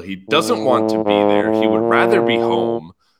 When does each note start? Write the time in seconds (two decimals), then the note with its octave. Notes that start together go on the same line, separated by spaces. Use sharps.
0.28 A2
0.67 A2
1.05 G#2
1.43 A2
1.80 A#2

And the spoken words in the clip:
He doesn't want to be there. He would rather be home